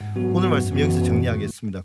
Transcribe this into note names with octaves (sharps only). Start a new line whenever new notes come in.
G#2
F#3 B3 F#4
G#2
F#3 B3 F#4
F#2
E3 B3 F#4
F#2
E3 B3 F#4
D#2
D#3 A3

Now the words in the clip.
오늘 말씀 여기서 정리하겠습니다.